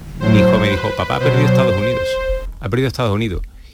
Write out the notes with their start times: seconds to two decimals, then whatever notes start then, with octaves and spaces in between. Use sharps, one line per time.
0.21 A2 F#3 C5
0.70 B4
1.20 B2 F#3 C5
1.69 C5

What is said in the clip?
mi hijo me dijo, papá ha perdido Estados Unidos, ha perdido Estados Unidos.